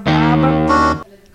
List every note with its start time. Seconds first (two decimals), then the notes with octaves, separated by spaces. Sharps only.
0.07 D#2 D#3
0.69 C#4 D4 F#4